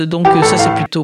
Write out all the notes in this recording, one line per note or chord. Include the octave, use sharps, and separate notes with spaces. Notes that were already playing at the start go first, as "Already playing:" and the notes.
E3 G4
A2 A4
A2 F5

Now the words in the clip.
donc euh, ça c'est plutôt